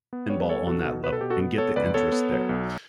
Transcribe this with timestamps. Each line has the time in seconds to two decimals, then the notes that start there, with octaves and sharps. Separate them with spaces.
0.13 B3
0.30 G3 C#5
0.40 B4
0.49 B3 A4 C#5
0.67 B1 F#4 A4
0.85 B2
1.03 B2 B4
1.13 A4
1.21 B2 G4
1.30 F#4 A4
1.40 B3
1.58 B3 A4 C#5
1.76 C#2 B4 D5
1.94 B3 A4 C#5
2.12 B3
2.31 F#3
2.49 B1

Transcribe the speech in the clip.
pinball on that level and get the interest there.